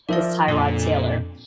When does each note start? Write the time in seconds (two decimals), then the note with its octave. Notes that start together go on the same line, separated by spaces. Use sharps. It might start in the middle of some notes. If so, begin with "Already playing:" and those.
0.09 F3 A#4 C5 D5 E5 F5
0.48 F2 A#2 D4 A4